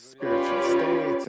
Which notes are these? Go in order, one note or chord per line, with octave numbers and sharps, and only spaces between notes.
C#4 F4 G4 B4 C#5 D5